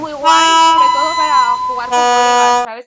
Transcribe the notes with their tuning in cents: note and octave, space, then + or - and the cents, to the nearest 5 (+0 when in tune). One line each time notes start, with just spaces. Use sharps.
E4 -15
B5 +30
B3 -20